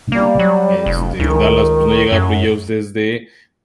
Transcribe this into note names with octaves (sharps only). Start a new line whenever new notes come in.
G3 A#3
F#3
F1
C#2 D#3
F#2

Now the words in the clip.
Este, Dallas pues, no llegaba a playoffs desde